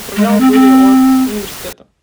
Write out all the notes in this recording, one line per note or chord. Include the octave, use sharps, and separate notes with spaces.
G#3
G#3
C4
C4